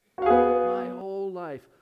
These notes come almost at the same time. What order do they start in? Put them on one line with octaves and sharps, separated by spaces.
F#4 F5 G#4 B3